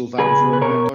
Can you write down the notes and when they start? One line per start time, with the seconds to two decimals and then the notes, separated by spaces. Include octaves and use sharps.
0.19 C#3 G#4 B4
0.40 B3
0.53 B4
0.61 B2 A#4 C#5